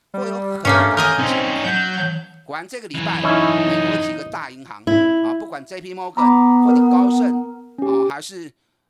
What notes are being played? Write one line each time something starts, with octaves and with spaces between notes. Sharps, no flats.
G3
G2 A3 A#3 C#4
A#4 D#5 G#5 G6
C4 C#4 D#4
F#3 G6
F#2 E3
C#4 D#4 E4
E4
B3 A#5 B5 D6
A#4
C#4 G4